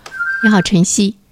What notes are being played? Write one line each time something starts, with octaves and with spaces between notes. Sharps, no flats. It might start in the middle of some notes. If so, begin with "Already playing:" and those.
G6
F6
G6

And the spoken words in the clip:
你好，晨曦。